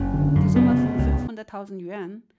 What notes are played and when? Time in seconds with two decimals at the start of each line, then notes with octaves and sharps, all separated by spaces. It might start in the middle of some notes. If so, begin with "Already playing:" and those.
Already playing: F#1 C#4
0.14 D3
0.35 F#2
0.55 C#3 B3
0.77 C#3
0.98 C#2